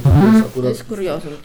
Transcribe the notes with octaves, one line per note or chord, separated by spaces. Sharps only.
C#3
F2
D3
G3
A3